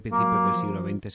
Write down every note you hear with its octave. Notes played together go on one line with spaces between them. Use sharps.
F#3 A#3
F3